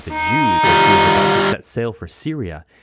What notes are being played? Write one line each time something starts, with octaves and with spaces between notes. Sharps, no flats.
D#4
G3 F4